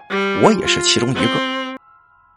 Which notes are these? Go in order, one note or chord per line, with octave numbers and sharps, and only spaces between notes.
G3
F4
C4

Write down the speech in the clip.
我也是其中一个。